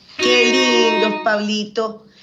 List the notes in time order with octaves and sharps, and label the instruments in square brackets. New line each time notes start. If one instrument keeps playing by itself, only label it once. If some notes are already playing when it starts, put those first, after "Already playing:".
[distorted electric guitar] D#4 [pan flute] F#4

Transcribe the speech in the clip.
Qué lindos, Pablito.